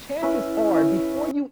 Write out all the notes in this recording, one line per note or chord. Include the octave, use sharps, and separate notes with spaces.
C#4 E4 B4 E5
C#4 E4 B4 E5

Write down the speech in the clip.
chances are, before you